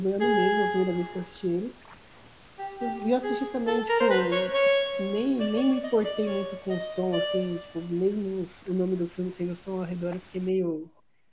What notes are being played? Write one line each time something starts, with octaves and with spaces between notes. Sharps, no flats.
G#4
G4
G4
G#4
A4
A#4
C5
B4
C#5
C#5
D5
C#5
D5
D#5
D5
C#5
D#5
D5